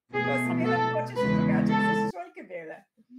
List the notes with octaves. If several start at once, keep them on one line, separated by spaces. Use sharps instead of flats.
B2 A3 G#4
A4
E2 C#3 G#3 B4
A4